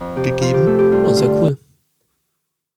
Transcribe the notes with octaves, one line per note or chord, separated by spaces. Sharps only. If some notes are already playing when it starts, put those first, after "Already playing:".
Already playing: F2
C3 G4
F3 F4
G4
A3 A4
G4
G2 F4
D3 F4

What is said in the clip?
gegeben. Oh, sehr cool.